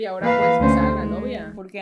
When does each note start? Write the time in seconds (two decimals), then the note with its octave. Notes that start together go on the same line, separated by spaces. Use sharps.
0.22 E3 A#3 B4 F5
0.60 D2 C#4 C5
0.93 G#3